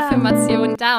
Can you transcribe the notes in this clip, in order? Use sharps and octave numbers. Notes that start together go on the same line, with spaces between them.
B2 C4
A3 D4
A3 B3